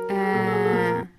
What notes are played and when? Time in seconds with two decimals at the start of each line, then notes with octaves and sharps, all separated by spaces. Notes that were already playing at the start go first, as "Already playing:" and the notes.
Already playing: F#3 A#4
0.11 G4
0.23 G#4
0.33 A#2 A4
0.47 A4
0.53 G#4
0.65 A4
0.72 A3 A#4
0.85 A#4